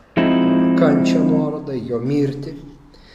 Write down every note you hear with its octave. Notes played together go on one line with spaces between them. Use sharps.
F3 G#3 C4 D#4 E4